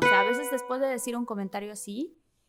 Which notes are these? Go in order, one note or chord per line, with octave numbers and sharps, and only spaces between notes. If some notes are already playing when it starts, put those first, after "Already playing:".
B4 F#5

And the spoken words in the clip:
O sea, a veces después de decir un comentario así,